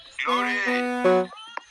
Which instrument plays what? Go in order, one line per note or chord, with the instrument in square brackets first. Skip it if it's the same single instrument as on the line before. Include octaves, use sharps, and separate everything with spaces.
[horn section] B3
B3
[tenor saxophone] F#3